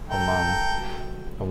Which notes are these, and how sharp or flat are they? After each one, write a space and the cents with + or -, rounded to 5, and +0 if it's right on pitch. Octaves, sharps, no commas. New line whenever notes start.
A4 +5 G5 +0 A#5 +0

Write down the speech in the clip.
om man, om